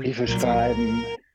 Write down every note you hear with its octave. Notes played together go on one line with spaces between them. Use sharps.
C2 A#2 F#3 A#4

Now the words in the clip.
Briefe schreiben,